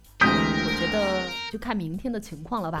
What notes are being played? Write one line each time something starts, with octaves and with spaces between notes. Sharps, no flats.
D2 G#3 C4 A#4 D#6 G6 B6